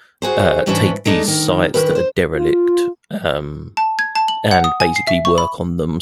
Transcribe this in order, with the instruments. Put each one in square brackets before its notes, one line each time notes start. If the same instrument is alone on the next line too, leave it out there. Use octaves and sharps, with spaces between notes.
[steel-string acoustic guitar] F#4 G#4 C5
G#2 E3 C#4 D4 B4 E5
G#3 A3 D4 D#4
D2 D#3
D#3 A#4 B4
C5
[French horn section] F4
[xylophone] A5
G#6
A5
F#7
F#5
D#6
G#5
C7
E5
C#6
B5